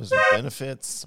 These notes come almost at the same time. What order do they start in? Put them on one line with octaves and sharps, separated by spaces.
C5 D#5 F#5